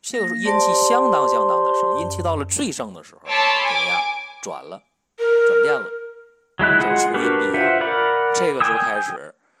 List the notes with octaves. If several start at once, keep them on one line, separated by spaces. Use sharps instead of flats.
A#3 A#6
G4 C5 D5 A5 C6
F#2
C#5 A5 B5 C6 D6 E6
G#5 D6 D7
A#4
F#3 G#3 E4 F#6
G#3 F4 G#4 F#5
D4 F#4 G4 A#4 B4
F4 C5 E5 F#5
A#4 D5 F#5 B5
G5 G#5 D#6 E6